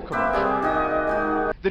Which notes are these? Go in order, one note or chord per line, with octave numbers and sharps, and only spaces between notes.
A#3 C4 B4 E5
C3 G3 G#4
D#3 F#4 D#5
G#3 D#4 F#4